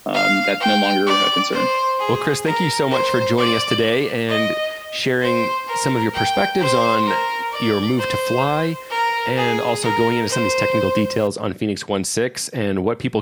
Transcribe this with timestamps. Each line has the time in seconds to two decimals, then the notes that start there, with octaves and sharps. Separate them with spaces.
0.14 F5
0.60 G5
1.06 D5
1.52 C5
1.99 G#4
2.45 A#4
2.91 C5
3.37 D5
4.29 D#5
5.21 C5
5.68 A#4
6.13 G5
6.60 C5
7.06 A#4
7.52 D5
7.98 C5
8.91 A#4
9.37 G#4
9.83 A#4
10.29 C5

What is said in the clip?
Um, that's no longer a concern. Well, Chris, thank you so much for joining us today and sharing some of your perspectives on your move to fly and also going into some of these technical details on Phoenix 1.6 and what people